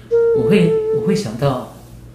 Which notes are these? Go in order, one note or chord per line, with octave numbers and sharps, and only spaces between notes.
A#4
A4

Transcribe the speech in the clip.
我会我会想到，